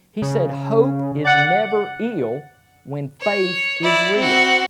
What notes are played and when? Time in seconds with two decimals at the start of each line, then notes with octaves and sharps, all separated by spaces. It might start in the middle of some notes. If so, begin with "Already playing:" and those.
0.22 C#3
1.25 D5 F#5
3.20 C#5
3.83 E4 D5
4.16 C4 F#4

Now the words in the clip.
He said, Hope is never ill when faith is real.